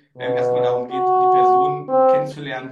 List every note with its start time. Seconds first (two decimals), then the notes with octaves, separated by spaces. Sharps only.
0.17 B2
0.91 F#4
1.89 C4